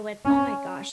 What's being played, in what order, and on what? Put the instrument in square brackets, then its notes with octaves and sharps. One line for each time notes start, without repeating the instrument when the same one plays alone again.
[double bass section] C#4